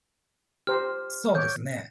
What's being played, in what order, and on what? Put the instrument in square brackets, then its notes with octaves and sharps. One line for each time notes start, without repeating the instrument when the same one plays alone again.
[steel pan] G4 C5 A#5 [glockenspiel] F6
[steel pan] C#5 D6 [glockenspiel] G6